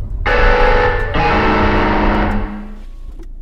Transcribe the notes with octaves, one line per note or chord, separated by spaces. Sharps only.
G#4 A4 B4 C#5 D5
D3 D#3 G#5
G#3 D4 D#4 F#4 A4